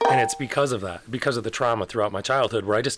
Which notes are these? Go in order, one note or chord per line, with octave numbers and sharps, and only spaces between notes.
A#4 G5